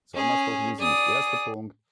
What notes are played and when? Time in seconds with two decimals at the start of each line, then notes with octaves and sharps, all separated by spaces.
0.14 C#4 G#4
0.79 G#4 D5 D#6